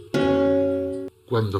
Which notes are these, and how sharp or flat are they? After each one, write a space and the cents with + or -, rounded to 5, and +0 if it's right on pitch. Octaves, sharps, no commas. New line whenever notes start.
C#4 +0 F#4 +45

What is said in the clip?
Cuando